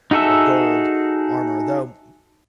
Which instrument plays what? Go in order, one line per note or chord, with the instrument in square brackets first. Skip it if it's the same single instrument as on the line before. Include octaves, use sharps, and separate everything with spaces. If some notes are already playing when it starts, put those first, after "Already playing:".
[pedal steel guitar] D#4 F#4 G#4 A4 E5